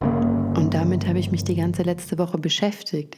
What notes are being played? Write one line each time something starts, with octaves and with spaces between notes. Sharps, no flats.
G1 C#3 A#3